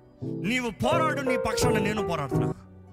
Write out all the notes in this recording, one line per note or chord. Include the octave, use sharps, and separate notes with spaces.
C3 E3 A3
D#5
C3 E3 A3 C5 D5
A#4 C5
A#4
E2 C3 D#3 A4 B4
G4
C3 D#3 F#4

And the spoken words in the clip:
నీవు పోరాడు నీ పక్షాన నేను పోరాడుతున్నా.